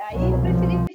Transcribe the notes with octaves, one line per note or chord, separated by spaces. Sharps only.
C2 B2 F#3
F3